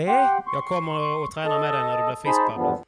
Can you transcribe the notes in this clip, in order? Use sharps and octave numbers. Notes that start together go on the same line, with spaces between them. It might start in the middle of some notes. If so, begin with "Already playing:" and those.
G4 F#5 G5 C6
C6 C#6
A4 D#5 A5
D#4 G#4 C5 A5 B5
E2 G2 D3 F3 B3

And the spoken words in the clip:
eh? Jag kommer att träna med dig när du blir frisk Pablo.